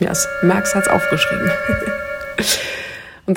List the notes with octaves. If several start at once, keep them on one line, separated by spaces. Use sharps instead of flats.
C#5 D5 F6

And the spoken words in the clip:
mir als Merksatz aufgeschrieben. Und